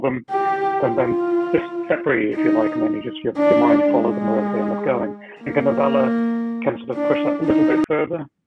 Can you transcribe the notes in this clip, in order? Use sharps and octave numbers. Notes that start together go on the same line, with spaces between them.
G4
F4
D#4
D4
G#3
A#3
D4
D#4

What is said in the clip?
them, and then just separate, if you like, and then you just your, your mind follows them wherever they end up going. I think a novella can sort of push that a little bit further